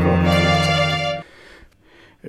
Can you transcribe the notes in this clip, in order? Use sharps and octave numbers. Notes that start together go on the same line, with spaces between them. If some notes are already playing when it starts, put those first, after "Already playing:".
Already playing: F2 D#3
D5 F5